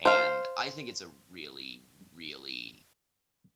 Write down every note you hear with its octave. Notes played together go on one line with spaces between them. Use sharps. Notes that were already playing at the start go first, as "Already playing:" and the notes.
C5 F5